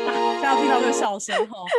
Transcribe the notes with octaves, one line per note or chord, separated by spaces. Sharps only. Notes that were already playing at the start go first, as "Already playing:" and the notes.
Already playing: A#3 F4 G#4
A#5
A#3 C#4 F4 G#4 A#5